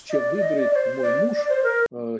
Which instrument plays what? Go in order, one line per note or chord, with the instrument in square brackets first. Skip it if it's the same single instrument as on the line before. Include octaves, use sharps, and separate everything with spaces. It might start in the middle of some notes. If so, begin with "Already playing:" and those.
[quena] D#5
D5
D#5
D5
D5
C5
D5
D5
C5
A#4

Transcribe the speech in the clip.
чем выиграет мой муж э,